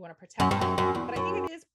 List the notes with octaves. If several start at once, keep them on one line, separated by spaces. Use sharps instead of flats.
F#2
G2
F#2
F#2
E2
F#2